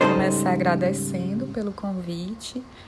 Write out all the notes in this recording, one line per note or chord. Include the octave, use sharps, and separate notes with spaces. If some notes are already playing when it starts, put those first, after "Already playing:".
G#2 C#3 G3 D#4 A4 C5